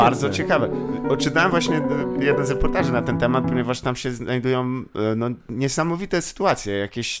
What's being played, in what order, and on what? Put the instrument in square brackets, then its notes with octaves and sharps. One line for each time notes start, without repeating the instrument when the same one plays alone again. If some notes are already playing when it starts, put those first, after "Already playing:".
Already playing: [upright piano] F#3 E4
D3
D3
F#3
D3
B3 G#4
A4
B3
D3 A#4
D3
D3
B3
B3 B4
B3 C5
B4
F#3
D3
G3 B4
G3
B3
E3
E3
E3
B3
E3